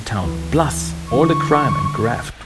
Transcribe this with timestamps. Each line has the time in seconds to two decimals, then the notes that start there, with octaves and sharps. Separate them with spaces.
0.22 D2 E3 B3
1.12 D3 E3 G3 C#6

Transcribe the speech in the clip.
town, plus all the crime and graft